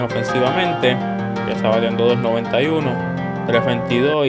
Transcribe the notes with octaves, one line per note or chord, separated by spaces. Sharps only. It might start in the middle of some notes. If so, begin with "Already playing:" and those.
Already playing: A#2 A#4
G3 C5
A#3 G#4
A#2 F4
A#2 F4
G3
A#3
A#2
A#2 A#4
G3
A#3 A#4
A#2
A#2 A#4
G3
A#3 A#4
A#2
F2 C5
C3
G3
F2
F2 C#5
C3
G3 C5